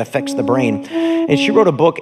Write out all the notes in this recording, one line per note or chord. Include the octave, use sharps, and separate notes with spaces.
C#4
E4
C#4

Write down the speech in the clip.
affects the brain. And she wrote a book,